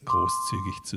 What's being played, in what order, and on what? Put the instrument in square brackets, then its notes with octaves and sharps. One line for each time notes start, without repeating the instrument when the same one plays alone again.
[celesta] C6 D6